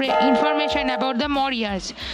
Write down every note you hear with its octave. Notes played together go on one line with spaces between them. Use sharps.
A#4 D#5 F5 G5 A5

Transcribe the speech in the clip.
information about the Mauryas.